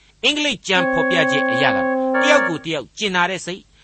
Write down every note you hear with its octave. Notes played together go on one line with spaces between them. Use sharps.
C4 C#5
A#4 C#5 D5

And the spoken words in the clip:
အင်္ဂလိပ်ကျမ်းဖော်ပြချက်အရာကတော့တယောက်ကိုတယောက်ကျင်နာတဲ့စိတ်